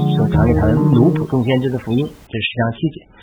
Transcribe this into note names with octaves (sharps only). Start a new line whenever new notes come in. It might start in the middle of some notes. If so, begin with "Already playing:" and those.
Already playing: D3 F3 G#3
D#2 D#3
F3
D#3
D#3
D3
D#3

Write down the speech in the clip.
所传给他的奴仆众先知的福音，这是十章七节。